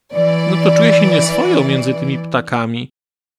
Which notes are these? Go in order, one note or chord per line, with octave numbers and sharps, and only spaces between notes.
E3 D5